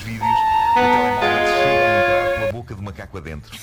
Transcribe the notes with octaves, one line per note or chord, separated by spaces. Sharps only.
A5 A#5
B3
G#3 F4
C#5